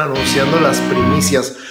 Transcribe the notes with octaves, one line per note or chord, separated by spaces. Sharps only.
A#1 E2 B2 F#3 D#4
G#1 F#2 C#6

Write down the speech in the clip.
anunciando las primicias